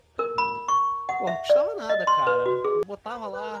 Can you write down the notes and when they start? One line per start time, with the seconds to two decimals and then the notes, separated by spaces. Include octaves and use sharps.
0.19 A#4
0.38 B5
0.68 C#6
1.09 F#5
1.27 E5
1.50 D5
1.89 D#5
2.07 C6
2.27 B4
2.46 F#4
2.65 G#4